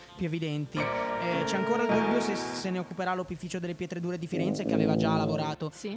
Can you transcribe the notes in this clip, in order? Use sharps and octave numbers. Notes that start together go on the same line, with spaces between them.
A#1 G3 A#3 A#4 C5 D5 D6 C#7
A2 C#3 A3
E2 B2 D#5
G#1
A1